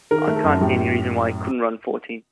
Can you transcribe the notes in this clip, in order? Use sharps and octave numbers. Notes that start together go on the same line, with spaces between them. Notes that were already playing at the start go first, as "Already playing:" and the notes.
D#3 A#4
A3
A4
F#2
A2 G4